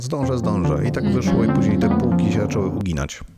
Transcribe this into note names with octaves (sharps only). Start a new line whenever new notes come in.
F2 C4
F3
D3
F2
F2
F3 C#4
D3 C4
F2
A#3
F2 B3
F3
D3
F2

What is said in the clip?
Zdążę, zdążę. I tak wyszło i później te półki się zaczęły uginać.